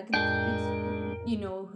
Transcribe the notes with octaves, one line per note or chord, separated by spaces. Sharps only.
F2 A2 G#3 D4 A#4 G5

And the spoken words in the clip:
It can, it's you know